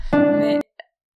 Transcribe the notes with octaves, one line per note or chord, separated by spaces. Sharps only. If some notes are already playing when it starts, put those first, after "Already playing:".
D4